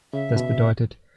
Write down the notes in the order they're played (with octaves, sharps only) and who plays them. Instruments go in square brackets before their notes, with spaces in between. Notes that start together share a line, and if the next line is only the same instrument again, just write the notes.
[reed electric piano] C#3 [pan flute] E5
[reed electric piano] B2